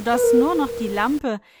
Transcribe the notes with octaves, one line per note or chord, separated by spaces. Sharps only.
B4
A#4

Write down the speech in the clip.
dass nur noch die Lampe,